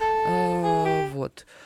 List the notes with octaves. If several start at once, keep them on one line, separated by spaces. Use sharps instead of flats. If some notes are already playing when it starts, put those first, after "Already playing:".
A4
G#4
G4